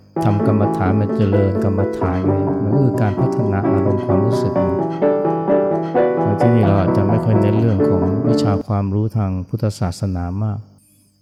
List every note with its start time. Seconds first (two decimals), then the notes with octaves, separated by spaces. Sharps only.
0.16 E3
0.40 A3 C#4
0.63 E3
0.85 A3 C#4
1.09 A3
1.32 E4 B4
1.55 A3
1.78 E4 B4
2.01 F#2
2.24 D3 G3
2.47 F#2
2.71 D3 G3
2.94 B2
3.17 F#3 C#4 E4 G4
3.40 B2
3.63 F#3 C#4 E4 G4
3.86 B2
4.09 F#3 C#4 G4 D5
4.32 B2
4.55 F#3 C#4 G4 D5
4.79 E3
5.02 G3 D4 A4
5.25 E3
5.48 G3 D4 A4
5.71 E3
5.94 B3 F#4 B4 D5
6.17 E3
6.40 B3 F#4 B4 D5
6.63 E2
6.86 B2 F#3 B3 E4
7.09 E2
7.32 B2 F#3 B3 E4
7.56 F#2
7.79 D3 A3 D4 A4
8.02 F#2
8.24 D3 A3 D4 A4